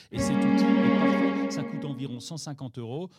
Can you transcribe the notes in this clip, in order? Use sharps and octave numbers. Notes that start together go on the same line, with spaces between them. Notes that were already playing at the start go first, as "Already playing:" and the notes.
G3 G#3 A#3 C#4